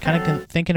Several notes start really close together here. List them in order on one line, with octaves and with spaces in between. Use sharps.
C4 F#3 A4